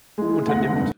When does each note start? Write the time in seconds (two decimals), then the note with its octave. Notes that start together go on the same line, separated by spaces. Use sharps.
0.18 E3 G#3
0.47 D2 F#5 A#6
0.72 F1 G2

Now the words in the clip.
unternimmt.